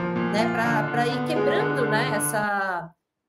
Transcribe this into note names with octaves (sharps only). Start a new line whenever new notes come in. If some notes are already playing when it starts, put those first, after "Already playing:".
Already playing: A#2 F3 A#3
A#2
F4
D3
D3
B3
G#3
D3
D3
D3